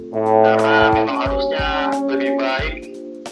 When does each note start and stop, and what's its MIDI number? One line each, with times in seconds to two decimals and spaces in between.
0.14 1.04 45
1.09 2.49 61